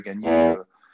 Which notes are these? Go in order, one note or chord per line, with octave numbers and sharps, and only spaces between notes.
E2